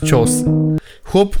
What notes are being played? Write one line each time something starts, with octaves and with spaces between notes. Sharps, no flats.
D#3
B3
D#3